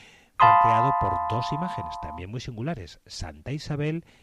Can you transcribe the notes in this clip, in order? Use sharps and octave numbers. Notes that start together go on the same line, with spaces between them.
F5 A5 B5 C6 D#6